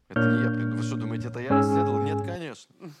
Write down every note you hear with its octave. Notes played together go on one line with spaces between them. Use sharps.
A#2 A#3 D4 C#5 F6 G6
G#2 C#4 G#4 G#5 E6